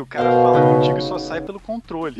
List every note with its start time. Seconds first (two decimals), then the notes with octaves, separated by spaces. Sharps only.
0.18 B2 A#4 C5 F5
0.53 C#3 B3 D#4